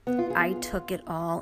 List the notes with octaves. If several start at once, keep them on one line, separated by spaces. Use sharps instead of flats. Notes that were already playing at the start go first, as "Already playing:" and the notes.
B3
F4
G#4
F4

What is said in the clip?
I took it all